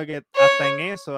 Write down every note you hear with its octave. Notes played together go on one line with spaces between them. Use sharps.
C#5